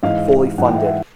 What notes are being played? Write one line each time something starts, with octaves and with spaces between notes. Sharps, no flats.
G#2 E3 D#5 F5
G#2 E3 F#5
G5
E5 F#5
E5 F#5